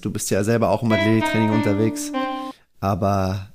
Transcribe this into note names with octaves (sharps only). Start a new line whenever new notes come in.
E4
D#4
D4
C4